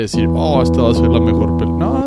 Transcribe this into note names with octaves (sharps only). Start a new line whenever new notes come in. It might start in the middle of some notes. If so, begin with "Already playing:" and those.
E2
E2
E2
E3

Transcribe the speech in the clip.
y decir, oh, esta va a ser la mejor película. No,